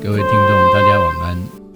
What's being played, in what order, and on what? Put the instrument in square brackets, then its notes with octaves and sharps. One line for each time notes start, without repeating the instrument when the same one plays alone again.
[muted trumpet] C5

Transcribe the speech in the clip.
各位听众，大家晚安，